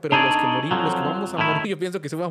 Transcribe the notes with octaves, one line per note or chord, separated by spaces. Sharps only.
D4 D#4 G#4 A4 C#5 D5
F2 F3 F#3
A2 D#3 E4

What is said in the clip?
pero los que morimos, los que vamos a morir, yo pienso que se va a